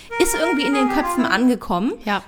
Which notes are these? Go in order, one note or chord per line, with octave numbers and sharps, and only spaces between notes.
A#4
A#4
A#4
A#4
G#4
G4
F4
E4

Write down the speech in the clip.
ist irgendwie in den Köpfen angekommen, Ja.